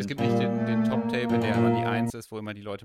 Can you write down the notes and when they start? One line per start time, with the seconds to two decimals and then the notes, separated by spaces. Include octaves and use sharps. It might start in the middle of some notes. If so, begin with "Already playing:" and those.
0.17 A#2 G3
0.55 A3
0.92 A#3
1.29 A#2
1.41 A2
1.54 A#2